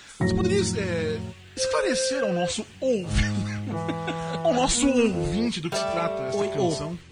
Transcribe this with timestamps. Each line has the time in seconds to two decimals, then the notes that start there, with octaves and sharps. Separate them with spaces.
0.20 F1 A2 F#3 A#6
1.57 C5
3.02 G#2
3.70 E3
4.74 B3
5.11 F2
5.72 G3 A3 D5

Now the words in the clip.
você poderia é, esclarecer ao nosso ouvinte, ao nosso ouvinte do que se trata essa Oi, canção?